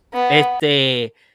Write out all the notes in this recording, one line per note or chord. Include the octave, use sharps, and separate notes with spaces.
B3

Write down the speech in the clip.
Este,